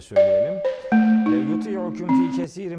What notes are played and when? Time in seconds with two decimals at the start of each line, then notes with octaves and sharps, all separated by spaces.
0.16 D5
0.65 C5
0.92 A3
1.26 D#4
2.09 C4